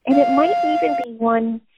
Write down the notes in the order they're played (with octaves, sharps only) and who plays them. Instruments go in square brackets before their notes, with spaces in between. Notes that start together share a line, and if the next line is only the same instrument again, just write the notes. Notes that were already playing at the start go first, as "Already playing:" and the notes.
[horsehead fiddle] F5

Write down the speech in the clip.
And it might even be one